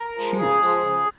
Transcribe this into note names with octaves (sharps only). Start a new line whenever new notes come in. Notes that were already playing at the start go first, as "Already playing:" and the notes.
Already playing: A#4
F3 G#3
C#3 G#4
F3 G#3
C#3